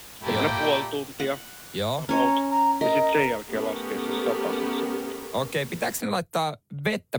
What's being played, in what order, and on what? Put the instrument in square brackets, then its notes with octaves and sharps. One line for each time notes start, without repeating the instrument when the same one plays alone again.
[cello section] A#2 G4 [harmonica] A3 A#3 E4 [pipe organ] G5
[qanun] F#5
[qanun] C#4 C#5 [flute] A#5
[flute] A#5
[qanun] A#4 [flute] D#5
[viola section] A3 B3 C#4 G4 A#4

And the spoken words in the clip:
Semmoinen puoli tuntia Joo. about. Ja sitten sen jälkeen laskee sinne sataseen se uuni. Okei, pitääkö sinne laittaa vettä?